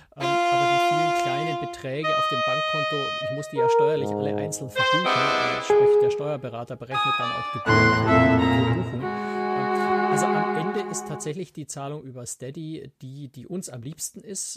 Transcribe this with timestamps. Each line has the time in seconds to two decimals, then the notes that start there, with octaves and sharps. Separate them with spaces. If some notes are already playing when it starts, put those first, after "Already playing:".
0.20 F4 F5
2.04 D#5
3.57 A#4
3.98 G#2
4.76 C5
5.04 G3 G#3 B3 C4 D4 E4
5.70 G#4
6.91 G#5 D#6
7.21 D5
7.66 E2 A2 C6 F#6
8.06 F2 A#2 A4 E5
8.40 A#2 A#5
9.02 G#3 F#4